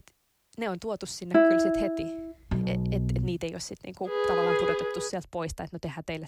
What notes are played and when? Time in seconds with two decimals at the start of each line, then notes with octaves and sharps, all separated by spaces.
1.34 E4
2.51 B1 B2
4.07 G#4 B4